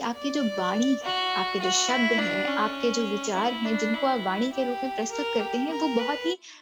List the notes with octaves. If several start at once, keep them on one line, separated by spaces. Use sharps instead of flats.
D5
F#4
F#4
E4
D4
C#4
E4
D4
E4
G4
A#4
G4
A#4
B4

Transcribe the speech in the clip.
आपकी जो वाणी है आपके जो शब्द हैं, आपके जो विचार हैं, जिनको आप वाणी के रूप में प्रस्तुत करते हैं, वो बहुत ही